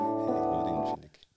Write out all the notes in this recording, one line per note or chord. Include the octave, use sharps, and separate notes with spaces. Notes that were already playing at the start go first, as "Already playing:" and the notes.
Already playing: A2 G3 A3 D4
B3
B2 A3